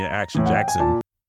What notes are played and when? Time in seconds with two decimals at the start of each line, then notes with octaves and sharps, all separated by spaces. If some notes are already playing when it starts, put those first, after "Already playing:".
Already playing: A#5
0.35 A2 E3
0.46 F#5
0.57 G5
0.68 G#5
0.80 A#2 A5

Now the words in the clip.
Action Jackson